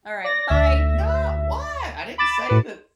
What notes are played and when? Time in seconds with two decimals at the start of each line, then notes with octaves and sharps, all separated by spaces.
0.24 D5 A#6
0.50 D2 E5
2.18 B5 D6 A6 E7
2.49 A2 B4